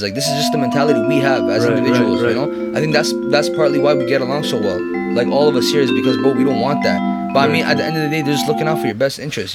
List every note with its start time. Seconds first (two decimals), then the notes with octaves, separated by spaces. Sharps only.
0.08 D5
0.16 E5
0.25 B3 F5
0.41 B3
0.56 B3
0.73 D4
0.88 F4 E5
1.04 B3
1.19 D4
1.36 D4
1.51 F4
1.67 B3
1.82 B3
1.98 F4
2.14 E4 C5
2.28 E4
2.44 A3
2.60 A3
2.76 B3
2.92 F4
3.08 F4
3.23 F4
3.38 G3 C5
3.54 F4
3.70 C4 C5
3.79 D5
3.85 F4 C5
4.00 E4 B4
4.17 G3
4.32 B3 A4
4.48 E4
4.63 F4 A4
4.79 C4
4.94 G3
5.11 C4
5.26 B3
5.41 F4
5.57 D4
5.73 D4
5.88 C4 G4
6.04 E4
6.10 A4
6.19 C4
6.35 G3
6.50 G3 F5
6.66 B3
6.82 G3
6.98 E4
7.13 G3
7.29 B3
7.45 G3
7.61 E4
7.76 E4 G5
7.91 E4
8.07 E4
8.23 B3
8.31 G5
8.38 A3 F5
8.54 F4
8.69 F4